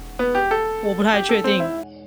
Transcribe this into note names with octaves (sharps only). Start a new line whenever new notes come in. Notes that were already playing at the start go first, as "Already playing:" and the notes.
B3
G4
A4
G4
A4
C4
E4